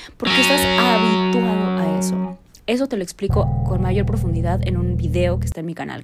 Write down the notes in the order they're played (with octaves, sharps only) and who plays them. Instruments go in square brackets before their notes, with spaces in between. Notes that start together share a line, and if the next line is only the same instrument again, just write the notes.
[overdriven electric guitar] F#3 C#4
[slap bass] D#1 C#3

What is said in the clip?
porque estás habituado a eso. Eso te lo explico con mayor profundidad en un video que está en mi canal